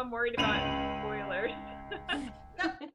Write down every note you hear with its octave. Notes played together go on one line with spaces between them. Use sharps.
C#2 D#7 F7 F#7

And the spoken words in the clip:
I'm worried about spoilers. no,